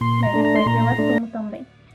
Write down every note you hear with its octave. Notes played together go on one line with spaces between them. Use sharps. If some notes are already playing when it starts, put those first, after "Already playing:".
A#2 C6
A#5
A3 D4
A#5
C6
A#2 A#5
A3 D4